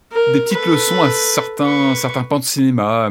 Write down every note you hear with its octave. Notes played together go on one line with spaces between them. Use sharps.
A#4
A4 B4
B4 C#6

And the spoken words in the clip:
des petites leçons à certains, certains pans de cinéma.